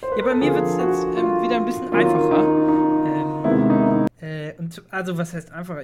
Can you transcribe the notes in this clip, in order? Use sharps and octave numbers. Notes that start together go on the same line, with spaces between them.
C5
B4
A#4
A4
D3 F3 A#3 G#4
F#4
F4
D#3 F#3 A#3 F4
D#4
D#4
C3 D#3 G#3 B3 E4
D#4